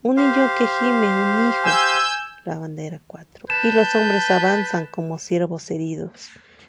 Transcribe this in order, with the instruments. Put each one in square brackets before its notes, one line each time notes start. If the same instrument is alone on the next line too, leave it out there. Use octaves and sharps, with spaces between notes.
[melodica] G4 C5 F5
[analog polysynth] G#5 E6 G6
[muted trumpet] B4 [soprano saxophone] A5 [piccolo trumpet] G6 [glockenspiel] E7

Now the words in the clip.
Un niño que gime, un hijo, la bandera 4. Y los hombres avanzan como siervos heridos,